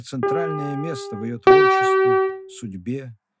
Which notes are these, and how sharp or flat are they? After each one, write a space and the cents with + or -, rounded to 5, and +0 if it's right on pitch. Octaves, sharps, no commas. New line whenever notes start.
G4 +35
G4 -45